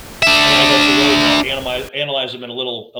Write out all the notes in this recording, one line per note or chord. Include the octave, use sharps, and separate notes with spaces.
D4 E5